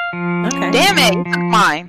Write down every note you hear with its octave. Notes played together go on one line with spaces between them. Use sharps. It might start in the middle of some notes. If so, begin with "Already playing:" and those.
Already playing: F5
F3
C#4
F3
F3